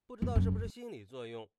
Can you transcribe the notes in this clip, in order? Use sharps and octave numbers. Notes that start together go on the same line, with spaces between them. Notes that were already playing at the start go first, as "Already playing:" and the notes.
F#2
F#2